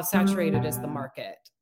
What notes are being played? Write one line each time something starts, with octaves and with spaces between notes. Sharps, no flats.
G3
B2